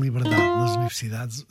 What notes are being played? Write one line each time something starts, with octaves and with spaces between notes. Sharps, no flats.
D#4
E5
F4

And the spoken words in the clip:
liberdade nas universidades